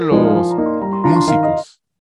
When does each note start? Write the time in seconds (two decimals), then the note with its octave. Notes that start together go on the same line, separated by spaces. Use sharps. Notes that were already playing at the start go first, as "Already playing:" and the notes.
Already playing: A#4
0.11 F3 G#3 D#4 D5
0.24 F5
0.35 F3 G#5
0.51 A#5
0.58 A#3 D#4
0.66 C6
0.81 G3 A#5
0.93 C6
1.04 D4 F4 A#5
1.16 C6
1.27 D#3 F5
1.43 D#5